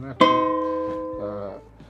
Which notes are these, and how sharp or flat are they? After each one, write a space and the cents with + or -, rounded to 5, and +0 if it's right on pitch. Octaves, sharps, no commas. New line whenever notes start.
D#4 +25 C5 -45 C6 +0